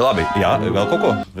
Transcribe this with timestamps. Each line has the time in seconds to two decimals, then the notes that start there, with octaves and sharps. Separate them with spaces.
0.12 D#5 F5 G5 G#5 B5
0.45 E3 F3 G#4 A4
0.74 G#3 C4 F#4 F5 C6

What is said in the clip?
Labi, jā, vēl kaut ko.